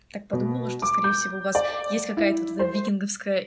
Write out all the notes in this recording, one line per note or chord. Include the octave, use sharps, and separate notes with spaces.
B2
D6
G6
D5
E4
C5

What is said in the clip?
так подумала, что, скорее всего, у вас есть какая-то вот эта викинговская